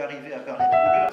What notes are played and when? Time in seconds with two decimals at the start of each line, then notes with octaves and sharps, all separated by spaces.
0.59 F#5
0.72 E5
0.86 F#5